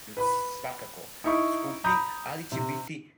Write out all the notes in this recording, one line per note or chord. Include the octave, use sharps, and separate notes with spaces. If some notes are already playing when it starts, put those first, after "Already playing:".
B4 B5
D#4 E4 C#6
A#5 B5 D#6 G6
C3